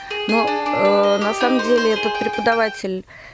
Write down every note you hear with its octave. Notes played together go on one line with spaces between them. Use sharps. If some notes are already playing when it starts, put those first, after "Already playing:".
Already playing: G5
G#4
G#4
D4
D4
B4
D#5
G4
D#4
C5
C5
G#4
G5
G5
G5